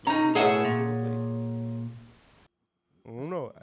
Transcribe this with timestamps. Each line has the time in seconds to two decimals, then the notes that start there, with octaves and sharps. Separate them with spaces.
0.07 C#4 D#4 A#5
0.35 A2 G#4 C#5 D#5 E5 F#5
0.65 A#2